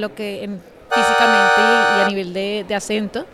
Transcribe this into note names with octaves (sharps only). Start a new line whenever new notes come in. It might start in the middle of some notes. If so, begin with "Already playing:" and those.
A#4 D5 F#5 G5 D#6 F#6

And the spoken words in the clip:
lo que en, físicamente y, a nivel de, acento,